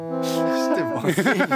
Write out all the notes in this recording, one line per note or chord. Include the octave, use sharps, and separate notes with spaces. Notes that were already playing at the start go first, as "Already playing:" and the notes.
Already playing: E3
C4
E4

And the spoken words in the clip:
してません。